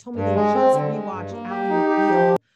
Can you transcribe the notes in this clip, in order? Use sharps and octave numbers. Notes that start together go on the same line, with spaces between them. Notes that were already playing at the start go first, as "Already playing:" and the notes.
G2
G#3
C4
D3
G#3
G2
A#3
G4
D#4
G4
F3